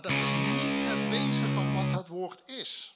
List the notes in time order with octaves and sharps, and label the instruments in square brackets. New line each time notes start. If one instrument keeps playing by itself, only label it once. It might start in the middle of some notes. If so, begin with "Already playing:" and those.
[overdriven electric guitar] C#2 C#3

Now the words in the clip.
dat is niet het wezen van wat het woord is.